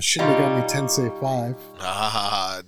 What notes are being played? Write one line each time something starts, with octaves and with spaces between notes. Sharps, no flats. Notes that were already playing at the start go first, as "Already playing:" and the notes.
B2 G3 D#4 F4 G4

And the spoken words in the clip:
Shin Megami Tensei 5. Ah,